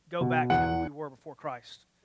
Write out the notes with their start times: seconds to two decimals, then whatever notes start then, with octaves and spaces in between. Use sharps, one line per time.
0.21 B2
0.50 E2 F#5